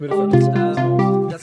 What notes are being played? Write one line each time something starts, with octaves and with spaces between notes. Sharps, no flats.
G#3 G4
C3 F4
G3 F4
C3 F4
G3 G4